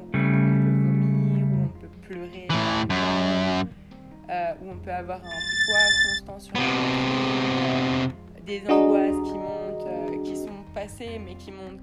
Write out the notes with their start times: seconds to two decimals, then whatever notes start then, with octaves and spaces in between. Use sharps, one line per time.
0.14 C#3 G3 A3
2.50 A2 E3
2.90 F#2
5.23 A6
6.55 C3 B3
8.69 D4 F#4 G#4 D#5 A#5